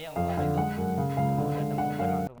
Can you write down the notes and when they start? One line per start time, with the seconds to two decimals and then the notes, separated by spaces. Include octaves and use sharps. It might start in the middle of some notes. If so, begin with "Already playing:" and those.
0.16 F2 F5
0.37 D3 F5
0.57 G#3 F#5
0.77 F#2
0.98 C#3 F5
1.17 C#2 F5
1.38 D3
1.58 G#3
1.78 D3 F#5
1.99 F#2 F5